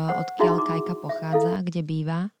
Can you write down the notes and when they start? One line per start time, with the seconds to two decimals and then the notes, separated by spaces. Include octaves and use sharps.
0.08 C5 F#5 C#6
0.39 D#4 E4 F#4 G#4 E5 C6
0.58 D6
1.09 E5
1.33 E4 A4 F5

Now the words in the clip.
odkiaľ Kajka pochádza, kde býva?